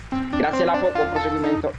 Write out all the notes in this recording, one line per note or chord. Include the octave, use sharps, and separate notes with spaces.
C4
D4
C4
D4
F4
A4
D#4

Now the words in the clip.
Grazie Lapo, buon proseguimento.